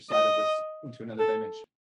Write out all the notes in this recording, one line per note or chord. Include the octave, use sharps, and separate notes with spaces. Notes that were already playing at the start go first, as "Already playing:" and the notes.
D#5
A4